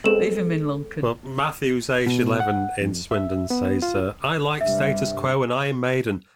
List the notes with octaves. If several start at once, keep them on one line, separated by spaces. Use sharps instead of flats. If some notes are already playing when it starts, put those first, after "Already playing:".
G#3 B3 C4 A4 E7
B2
F#5
F2
E5
B3
F4
G2 C3 G3 E5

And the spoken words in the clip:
leave him in Lonken. Well, Matthews, age 11 in Swindon, says, uh, I like status quo and Iron Maiden,